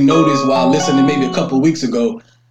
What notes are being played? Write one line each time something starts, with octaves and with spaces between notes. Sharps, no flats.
G#4 C#5 G#5 C#6 D#6
F3 C#5 G5 A5
F#4 F#5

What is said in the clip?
noticed while listening maybe a couple weeks ago.